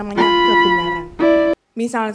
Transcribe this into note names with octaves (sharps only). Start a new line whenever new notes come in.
F4 B5
E4 D5